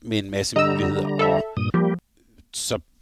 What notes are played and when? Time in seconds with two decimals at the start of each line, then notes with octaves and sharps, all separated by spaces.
0.56 D3 G3 D#5 A#5 E6
1.19 A4 E5
1.57 G2 A#2 D#6
1.74 F3 G3 A#3 G4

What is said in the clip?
med en masse muligheder, og så